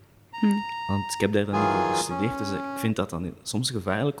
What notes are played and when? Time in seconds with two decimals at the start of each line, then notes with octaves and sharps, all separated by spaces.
0.33 A#5
1.53 D#3 E3 F#3 F4 G#4 G#5
2.10 C#4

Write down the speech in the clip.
Hm. Want ik heb daar dan niet voor gestudeerd, dus ik vind dat dan soms gevaarlijk